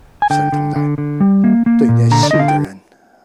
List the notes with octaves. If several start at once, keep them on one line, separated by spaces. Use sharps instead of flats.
G#5
D3 G5
D3
D3
D3
G3
A#3
A#3
A#2
D3 A#5
D5
D3 D#5
F5
G5